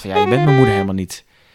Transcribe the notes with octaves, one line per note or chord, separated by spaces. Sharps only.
G#4
F#4
F4
G4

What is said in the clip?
van ja, je bent mijn moeder helemaal niet.